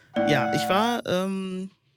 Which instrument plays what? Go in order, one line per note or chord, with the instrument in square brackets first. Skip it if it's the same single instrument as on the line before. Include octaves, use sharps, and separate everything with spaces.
[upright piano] A2 [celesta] D5 [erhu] F#5